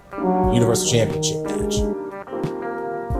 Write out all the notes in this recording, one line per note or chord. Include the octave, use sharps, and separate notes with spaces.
F#3
D#3
G#3